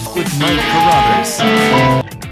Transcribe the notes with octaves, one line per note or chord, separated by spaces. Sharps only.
D3
A#3 G#4
D3 A3 B3 F5
C3 B5